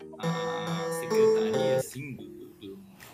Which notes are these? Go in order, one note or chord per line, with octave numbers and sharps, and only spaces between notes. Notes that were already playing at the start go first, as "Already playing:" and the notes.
E3
E3
A3
C3